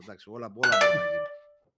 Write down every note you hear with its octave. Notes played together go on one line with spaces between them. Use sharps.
F#6
E5
D5